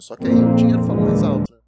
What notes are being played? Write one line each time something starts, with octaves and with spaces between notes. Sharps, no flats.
A#1 F2 A#2 A#3 C4
D#2 A#2 D3 E3 F3 G#3